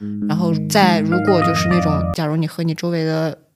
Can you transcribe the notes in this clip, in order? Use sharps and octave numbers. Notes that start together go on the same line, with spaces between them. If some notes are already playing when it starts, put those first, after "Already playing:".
Already playing: G#2
G#2
D#3
G#2
D#3 F5
D#5
F2 D#5
D#5
F2 D5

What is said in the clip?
然后在如果就是那种，假如你和你周围的